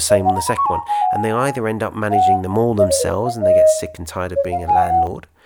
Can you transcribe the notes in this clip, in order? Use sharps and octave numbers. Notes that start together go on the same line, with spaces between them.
D#5
F#5
A#5
B5
C#6
G#5
A#5
G#5
F#5
G#5
F5
F#5
D#5
C#5
B4
F5
D#5
C#5
F5
G#5
F#5
F5
F#5